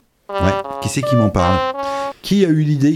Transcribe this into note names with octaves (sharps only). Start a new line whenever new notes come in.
G3
C#3
D5
C4
C#4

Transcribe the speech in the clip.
Ouais. Qui c'est qui m'en parle? Qui a eu l'idée?